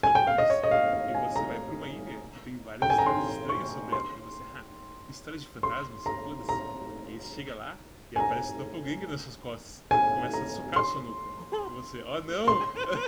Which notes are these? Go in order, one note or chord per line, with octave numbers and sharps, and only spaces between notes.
G#5
G5
F5
D#5
C#5
D#5
F5
F5
G#5
A#5
G5
G#5
A#5
C6
C#6
C6
C6
A#5
A#5
G#5
A#5
G#5
A#5
C6
C6